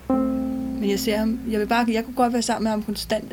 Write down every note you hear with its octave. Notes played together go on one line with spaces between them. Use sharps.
A3 C4